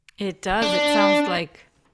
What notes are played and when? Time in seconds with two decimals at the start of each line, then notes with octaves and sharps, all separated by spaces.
0.62 D4